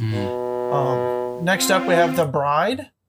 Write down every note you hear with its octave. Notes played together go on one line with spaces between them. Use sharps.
B2
C4 F4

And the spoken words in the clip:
Mhm. Um, next up, we have The Bride.